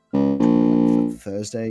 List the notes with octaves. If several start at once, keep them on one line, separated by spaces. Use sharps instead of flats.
C#2
A#1